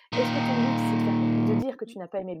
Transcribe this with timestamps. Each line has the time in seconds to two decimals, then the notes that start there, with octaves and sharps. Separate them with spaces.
0.13 A#2 D#3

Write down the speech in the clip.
Est-ce que ton but, c'est de, faire, de dire que tu n'as pas aimé le